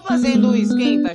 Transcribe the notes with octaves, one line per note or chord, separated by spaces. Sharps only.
B3
A#3
G#3
A#3
B3
D4